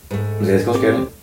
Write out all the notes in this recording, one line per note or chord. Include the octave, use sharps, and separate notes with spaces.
G#2 A3
C4 G4 D6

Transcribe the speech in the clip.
Mas é isso que eles querem.